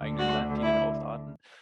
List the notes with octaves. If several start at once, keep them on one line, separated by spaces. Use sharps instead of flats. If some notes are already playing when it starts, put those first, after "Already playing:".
Already playing: D2 D3
F#4
E4